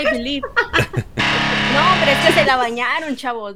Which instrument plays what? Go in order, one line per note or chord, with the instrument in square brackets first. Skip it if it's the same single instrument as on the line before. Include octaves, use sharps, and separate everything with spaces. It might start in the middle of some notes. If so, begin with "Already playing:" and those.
[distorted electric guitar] G#2 C#3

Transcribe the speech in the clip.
Believe. No, hombre, es que se la bañaron, chavos.